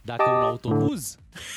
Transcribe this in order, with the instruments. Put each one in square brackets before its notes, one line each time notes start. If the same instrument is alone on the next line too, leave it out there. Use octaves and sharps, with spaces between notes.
[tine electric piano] G4 D#5 A5 D6 D#6
A2 D3